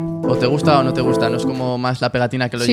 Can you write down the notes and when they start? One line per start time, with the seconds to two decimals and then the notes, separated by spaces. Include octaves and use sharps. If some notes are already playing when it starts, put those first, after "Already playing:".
Already playing: E3
0.23 A3 C4 E4 B4
0.63 E3
1.03 A3 C4 E4 B4
1.43 C3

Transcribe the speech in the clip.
o te gusta o no te gusta. No es como más la pegatina que lo Sí.